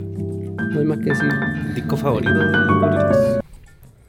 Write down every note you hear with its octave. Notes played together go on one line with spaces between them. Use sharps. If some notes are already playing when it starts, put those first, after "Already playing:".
Already playing: G2 E3 G3
G2 E3 G3
A2 E3 G3 G6
A2 E3 G3
A6
G6
A6
E2 D3 A3 A6
E2 D3 A3
G2 D3 F#3 A3 G6
G6
F#6
G2 D3 F#3 A3 C#6
E5
D5
C#2 B2 A3 C#5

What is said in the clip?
No hay más que decir. ¿El disco favorito de Gorillaz?